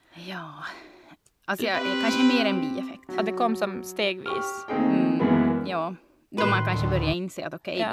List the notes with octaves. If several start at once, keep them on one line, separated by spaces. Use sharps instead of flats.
C4 G4 B4
F#3
G4 C#6 F6
D#2 A3 C4 D#4 G#4 G5
F#2 E3 G#3 A#3 B3
A2 D#3 B4 B5 C6 F#6
D2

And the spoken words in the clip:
Ja, alltså jag, kanske mer en bieffekt. Att det kom som stegvis. Mm, ja, då man kanske börjar inse att okej, Ja.